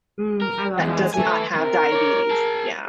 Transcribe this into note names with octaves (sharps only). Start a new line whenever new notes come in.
A#4
E2 G#3
A3 B4 G#5
C#2 C3 A#4
C#5 D5
G#4 A5